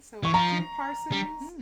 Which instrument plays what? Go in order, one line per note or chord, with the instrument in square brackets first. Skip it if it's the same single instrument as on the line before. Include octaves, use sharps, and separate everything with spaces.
[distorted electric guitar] E3 [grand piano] C#6
[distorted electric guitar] F3 [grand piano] A#5
[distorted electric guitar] G3